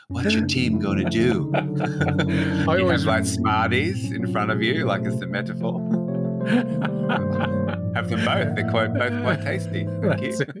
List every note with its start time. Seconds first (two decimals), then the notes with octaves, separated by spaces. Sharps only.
0.10 F#2 C#4
0.21 A3 D4
0.32 D#4
0.42 C#3
0.57 F3
0.73 A3 E4
0.89 F3
1.05 A3
1.21 C#3
1.36 D3 D#4
1.52 F#3
1.68 D3
1.84 D3
1.99 F#2 D4
2.15 F#2
2.27 F#2 E4
2.38 D#4
2.46 F#2 D4
2.63 A2 C#4
2.78 F#3
2.94 A3
3.09 A3
3.25 A2 C4
3.40 A2
3.57 F#3
3.73 A2
3.89 B2 C4
4.04 F#3 C#4
4.19 F#3 F4
4.35 A3 G4
4.51 B2 G#4
4.67 A3
4.82 B2 C5
4.98 A3
5.14 C3
5.31 A3
5.46 F3
5.61 F3
5.78 A3
5.93 F3
6.08 C3 C#5
6.25 A3
6.40 G3 C5
6.56 A#3
6.71 D#3
6.88 G3
7.03 G3 C5
7.19 G2 C5
7.34 A#3 C5
7.51 G2 C#5
7.66 F3 D5
7.82 A2
7.98 F3
8.14 A#3
8.29 A2 D#5
8.39 E5
8.45 A#3
8.51 F#5
8.61 A2 E5
8.77 A#3
8.93 G#2
9.08 G#2
9.24 E3 C5
9.39 G#2
9.55 E3 B4
9.71 G#2
9.87 E3 C5
10.03 G3
10.18 A3 C5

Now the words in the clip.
What's your team going to do?" I you always have like Smarties in front of you, like it's the metaphor. have them both. They're quite both quite tasty. Thank you.